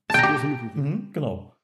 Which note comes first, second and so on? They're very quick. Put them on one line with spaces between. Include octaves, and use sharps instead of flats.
A5 G5 A#5 G4